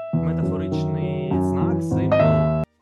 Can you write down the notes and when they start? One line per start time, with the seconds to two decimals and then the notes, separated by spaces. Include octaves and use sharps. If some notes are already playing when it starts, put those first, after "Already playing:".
Already playing: E5
0.13 E2
0.42 F#2
0.72 D#3
1.02 F#3
1.31 F#2
1.61 E3
1.91 G#1
2.12 D#5
2.19 D#2 E5